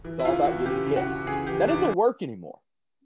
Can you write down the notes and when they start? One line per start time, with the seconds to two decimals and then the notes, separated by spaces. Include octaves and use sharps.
0.05 E3
0.20 E4
0.25 E2 F4
0.45 E3 F#4
0.66 C#3 G4
0.86 C#3
0.96 F#4
1.06 C#3
1.27 C#3 G#4
1.47 E3 G4
1.67 E2 D4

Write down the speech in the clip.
It's all about getting hit. That doesn't work anymore.